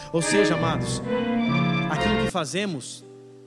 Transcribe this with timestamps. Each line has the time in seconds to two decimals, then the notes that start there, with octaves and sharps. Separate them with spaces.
0.22 D4 D#4 G#4 D5
0.57 C2 F2 B2
1.06 A3 A#3 C4 B4
1.42 C#3 F3 E4 D6
1.95 C2 A3 F4 C5 A#5